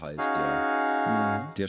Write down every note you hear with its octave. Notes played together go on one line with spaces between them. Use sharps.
C#4 D#4 F#4 G#4 F5